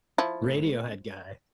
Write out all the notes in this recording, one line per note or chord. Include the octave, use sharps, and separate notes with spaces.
F3 E4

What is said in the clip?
name. Radiohead guy.